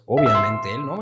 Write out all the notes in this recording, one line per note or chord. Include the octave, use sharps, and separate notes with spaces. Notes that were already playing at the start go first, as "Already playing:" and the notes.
E5
E6
C6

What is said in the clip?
Obviamente él, ¿no?